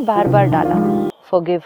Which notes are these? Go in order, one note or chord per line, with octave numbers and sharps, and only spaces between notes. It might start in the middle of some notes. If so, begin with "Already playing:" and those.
F3
C3 D#3
D4
F3
F4
G3
G#3
G4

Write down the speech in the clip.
बार बार डाला फॉरगिव